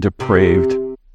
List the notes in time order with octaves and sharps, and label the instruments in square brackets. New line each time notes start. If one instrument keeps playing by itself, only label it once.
[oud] C3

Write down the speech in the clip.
depraved